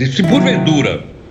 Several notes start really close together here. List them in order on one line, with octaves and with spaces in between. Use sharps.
E4 D#3 C3 F#3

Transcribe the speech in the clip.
E se porventura